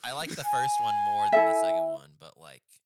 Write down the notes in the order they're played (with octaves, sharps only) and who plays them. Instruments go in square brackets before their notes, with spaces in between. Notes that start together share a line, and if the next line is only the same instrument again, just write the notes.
[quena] G#5
[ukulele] E4 A4 E5